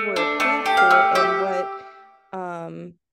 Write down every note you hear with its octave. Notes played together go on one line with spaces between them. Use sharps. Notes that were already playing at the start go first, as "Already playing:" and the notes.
Already playing: A3
D4
A3 A5
G4
F5
A3
G4 E5